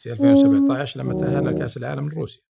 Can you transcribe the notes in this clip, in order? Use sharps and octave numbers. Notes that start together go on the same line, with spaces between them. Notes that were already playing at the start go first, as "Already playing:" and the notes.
C#4
D#2 D#3 F#3